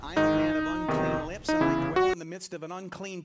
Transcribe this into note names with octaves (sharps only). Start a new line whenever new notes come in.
G#2 D#3 D#4
E2 C3 D#3
D#4
E2 C#3 E3 E4
F#4